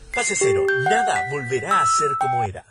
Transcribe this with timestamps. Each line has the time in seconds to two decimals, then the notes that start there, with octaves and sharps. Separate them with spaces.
0.14 C7
0.41 G4
0.68 G6
0.86 F#5
1.16 B6
1.71 E6
2.21 G5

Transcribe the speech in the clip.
Fase cero. Nada volverá a ser como era.